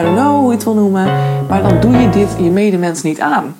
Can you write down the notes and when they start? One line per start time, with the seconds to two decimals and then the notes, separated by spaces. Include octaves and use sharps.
0.03 G#2 C#5 A5
1.05 C#3 C5 F#5
1.50 F#2
1.65 A#1 D#4
1.94 A1 A#3 E4 F#4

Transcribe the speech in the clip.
I don't know hoe je het wil noemen. Maar dan doe je dit je medemens niet aan.